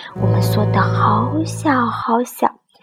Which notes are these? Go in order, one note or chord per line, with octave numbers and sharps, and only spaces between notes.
A1 F#3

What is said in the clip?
我们缩得好小好小，